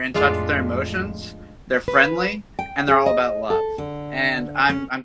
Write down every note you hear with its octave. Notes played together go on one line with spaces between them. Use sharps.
F2 A2 G#3 D4 F4
B4
G5
G#4
D#5
A4
D3
C#4